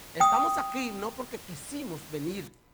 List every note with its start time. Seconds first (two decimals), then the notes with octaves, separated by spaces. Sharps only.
0.20 G5 D#6